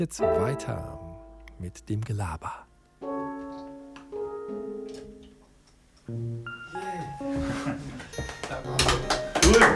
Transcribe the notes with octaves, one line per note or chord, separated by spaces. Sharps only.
E4 G4 A4 E5
C#4 F#4 A4 C#5
G#4 A#4
G#3 A3 C4
A#2
F6
G#5
C#4
A#4
D2 C3
G3 D#5
G6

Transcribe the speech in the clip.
jetzt weiter mit dem Gelaber. Bravo. Cool.